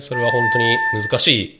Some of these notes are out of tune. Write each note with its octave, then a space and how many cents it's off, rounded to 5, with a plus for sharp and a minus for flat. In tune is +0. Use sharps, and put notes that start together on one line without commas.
A5 +20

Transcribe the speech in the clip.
それは本当に難しい。